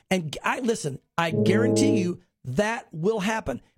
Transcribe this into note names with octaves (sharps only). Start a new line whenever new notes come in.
A2 G#3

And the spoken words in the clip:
And I listen. I guarantee you that will happen